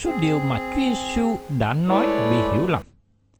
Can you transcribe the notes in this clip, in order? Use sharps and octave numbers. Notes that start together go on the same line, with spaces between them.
C4 G#4
G#3 A3 E4 B4 C#5 D5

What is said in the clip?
số điều mà Chúa Giêsu đã nói bị hiểu lầm.